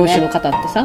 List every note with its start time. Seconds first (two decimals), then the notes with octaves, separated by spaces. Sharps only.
0.13 D#4 A#4 F5
0.52 F3 A#5